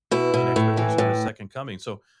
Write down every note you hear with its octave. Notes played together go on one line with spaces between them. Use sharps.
B2 E4
B2
A2
E3
A2